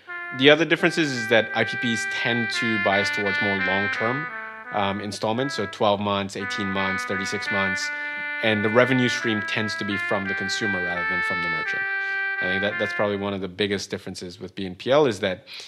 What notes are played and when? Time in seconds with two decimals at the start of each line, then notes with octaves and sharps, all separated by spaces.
0.09 F4
0.79 G4
1.15 G4
1.50 G4
2.54 F4
2.90 D4
3.24 D4
3.59 C4
3.95 B3
4.30 A3
4.65 B3
5.35 E4
6.40 B3
6.75 B3
7.10 B3
7.46 D4
7.80 D4
8.51 D4
9.20 E4
9.56 E4
9.91 F4
10.25 G4
10.60 G4
10.95 A4
11.65 G4
12.37 G4
12.71 F4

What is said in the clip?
The other difference is that IPPs tend to bias towards more long term um, installments, so 12 months, 18 months, 36 months, and the revenue stream tends to be from the consumer rather than from the merchant. I think that that's probably one of the biggest differences with BNPL is that